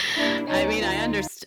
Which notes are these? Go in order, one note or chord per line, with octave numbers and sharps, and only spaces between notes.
B2 G3 A#3 D4 E4
C#2 C#3 F#3 B3 C#4 D#4
D2 D3 F3 D#4 F4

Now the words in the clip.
I mean, I understand.